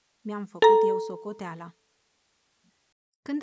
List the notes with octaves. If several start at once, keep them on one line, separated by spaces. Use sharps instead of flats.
A4 A#5